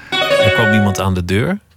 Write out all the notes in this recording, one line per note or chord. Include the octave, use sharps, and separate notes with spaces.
F#4
D#5
C#5
F#4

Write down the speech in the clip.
Er kwam iemand aan de deur,